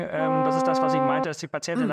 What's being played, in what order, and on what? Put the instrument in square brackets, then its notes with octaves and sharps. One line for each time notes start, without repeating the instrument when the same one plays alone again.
[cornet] C4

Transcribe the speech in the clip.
Ähm, das ist das, was ich meinte, dass die Patientin mhm.